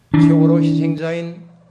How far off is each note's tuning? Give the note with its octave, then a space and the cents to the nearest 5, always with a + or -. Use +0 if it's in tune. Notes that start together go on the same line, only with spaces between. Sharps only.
E3 -40 D4 -35